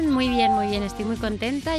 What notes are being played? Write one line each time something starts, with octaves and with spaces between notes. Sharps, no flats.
F4
G5
A#3